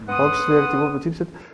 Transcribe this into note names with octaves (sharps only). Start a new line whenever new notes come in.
B3 F#5 C6 D#6